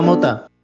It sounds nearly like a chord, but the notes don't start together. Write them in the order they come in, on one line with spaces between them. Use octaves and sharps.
A4 D4 B3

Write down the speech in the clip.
Mota.